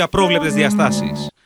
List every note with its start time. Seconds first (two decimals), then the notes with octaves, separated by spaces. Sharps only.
0.16 D4
0.47 G#3
0.83 D2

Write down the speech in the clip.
απρόβλεπτες διαστάσεις.